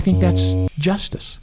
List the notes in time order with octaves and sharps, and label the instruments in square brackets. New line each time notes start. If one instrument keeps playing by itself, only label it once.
[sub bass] F#2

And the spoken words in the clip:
think that's justice.